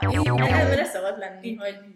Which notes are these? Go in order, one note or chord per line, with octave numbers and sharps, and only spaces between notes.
G2
F#2
B2
C3
F#2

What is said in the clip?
Igen, Ebben szabad lenni, igen, hogy...